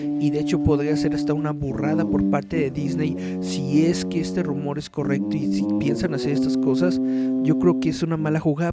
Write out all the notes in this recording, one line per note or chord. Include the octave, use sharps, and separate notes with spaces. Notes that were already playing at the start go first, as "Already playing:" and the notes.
Already playing: D3
A2
G#2
G2
F2
E2
F#2
F2
F#2
G2
G#2
G2
G#2
A2
A#2
A2
B2
B2
C3
G#2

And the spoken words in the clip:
y de hecho podría ser hasta una burrada por parte de Disney si es que este rumor es correcto y si piensan hacer estas cosas. Yo creo que es una mala jugada